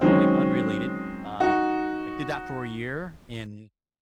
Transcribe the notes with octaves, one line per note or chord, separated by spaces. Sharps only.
D#3 F#3 G#3 C4 C#4
D#4 F#4